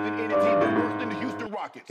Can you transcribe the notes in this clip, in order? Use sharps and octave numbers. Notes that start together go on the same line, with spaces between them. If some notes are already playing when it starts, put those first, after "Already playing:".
Already playing: G#2
G2 D5
G2
A2
G#2